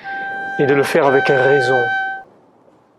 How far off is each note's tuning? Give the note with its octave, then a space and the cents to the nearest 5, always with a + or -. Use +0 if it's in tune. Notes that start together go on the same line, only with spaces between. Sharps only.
G5 +0
G5 -25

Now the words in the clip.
et de le faire avec raison.